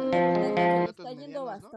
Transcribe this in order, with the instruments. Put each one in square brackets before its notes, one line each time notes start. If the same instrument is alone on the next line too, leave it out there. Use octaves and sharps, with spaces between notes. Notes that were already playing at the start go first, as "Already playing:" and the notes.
Already playing: [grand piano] C4
[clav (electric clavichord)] F3
G#3
F3